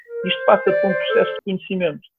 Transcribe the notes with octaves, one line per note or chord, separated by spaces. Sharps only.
A#4
C5
D5
C5
A4